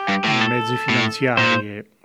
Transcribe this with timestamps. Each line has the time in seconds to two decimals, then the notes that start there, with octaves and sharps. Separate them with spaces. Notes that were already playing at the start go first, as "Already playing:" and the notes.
Already playing: G4
0.08 G2
0.24 A2
0.41 A4
0.89 A2
1.37 A#2 C5